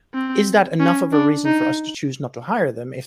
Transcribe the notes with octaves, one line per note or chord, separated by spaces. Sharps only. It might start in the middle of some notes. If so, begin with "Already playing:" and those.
C4
C#4
D4
D#4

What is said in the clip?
Is that enough of a reason for us to choose not to hire them if